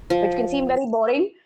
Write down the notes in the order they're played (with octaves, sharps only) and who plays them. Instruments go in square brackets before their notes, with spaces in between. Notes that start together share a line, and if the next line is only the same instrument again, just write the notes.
[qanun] F3